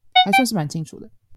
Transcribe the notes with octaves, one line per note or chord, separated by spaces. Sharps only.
F#5
G5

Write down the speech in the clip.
还算是蛮清楚的。